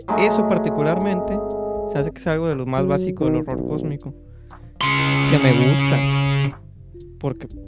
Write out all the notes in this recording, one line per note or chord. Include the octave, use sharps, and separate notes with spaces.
F#3 G#3 A3 D#4
F#3
D#3
B1
C#3 C6